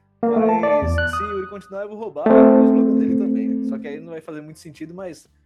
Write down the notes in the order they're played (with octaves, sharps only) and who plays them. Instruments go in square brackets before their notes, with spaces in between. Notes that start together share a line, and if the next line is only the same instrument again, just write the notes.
[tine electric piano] A#3
A3
A5
D5
E2
F#6
D#6
[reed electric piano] A3 C4